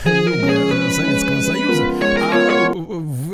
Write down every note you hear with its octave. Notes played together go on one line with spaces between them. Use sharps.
F3 G#4
A#4
G#3 C#4
G#4
F3 B4
G#3 C#4
G#3
B3 F4 A#4
G#3 C#5
A#4
B3 F4 A#4 C#5
C#5